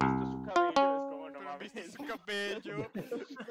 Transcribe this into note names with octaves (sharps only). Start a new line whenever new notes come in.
C2
F4
C#4